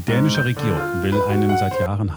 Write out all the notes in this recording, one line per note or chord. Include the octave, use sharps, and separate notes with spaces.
G#2
G6
D3
F4
B4
F#4
F#5
C5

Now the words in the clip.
dänische Regierung will einen seit Jahren